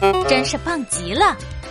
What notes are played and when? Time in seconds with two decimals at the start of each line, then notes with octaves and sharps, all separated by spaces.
0.02 G3
0.13 F#4
0.24 C#3